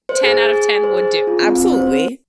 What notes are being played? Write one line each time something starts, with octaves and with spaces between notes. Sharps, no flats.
C5
G#4
G#4
G#4
G#4
C5
G#4
G#4
F4
C4
C4
C5
C5